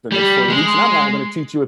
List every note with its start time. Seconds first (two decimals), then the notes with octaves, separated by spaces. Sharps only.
0.12 G3
0.50 G#3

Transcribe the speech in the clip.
the next 40 weeks, and I'm not going to teach you a